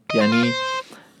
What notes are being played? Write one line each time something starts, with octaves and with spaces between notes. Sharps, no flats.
D#5
C5
F4
C5